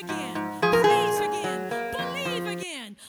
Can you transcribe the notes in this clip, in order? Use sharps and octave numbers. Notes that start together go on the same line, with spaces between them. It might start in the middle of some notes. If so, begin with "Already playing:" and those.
Already playing: F3
G#2
G#2
F3 G#4
A#4
G#4
A#2
G#2
F#3
A#3
F2
F3